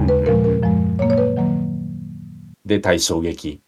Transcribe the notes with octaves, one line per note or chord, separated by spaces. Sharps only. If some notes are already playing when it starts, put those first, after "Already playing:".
Already playing: D#2 C#3 G#3
B4
A#2 F3 G#3 A#4
A#4
F#2 F3 G#3
A#2 F#3 A#3 C#5
C#5
B4
D#3 F#3 A#3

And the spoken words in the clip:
うん。うん。で、対衝撃。